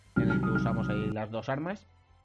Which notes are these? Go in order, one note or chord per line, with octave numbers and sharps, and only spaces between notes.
C2 C3 D#3 F#3 F6
F6
D#6
F6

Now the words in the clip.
en el que usamos ahí las dos armas.